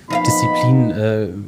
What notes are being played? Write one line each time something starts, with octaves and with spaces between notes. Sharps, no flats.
F3 A#3 B3 D#4 D#5 F5 B5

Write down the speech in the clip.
Disziplin äh,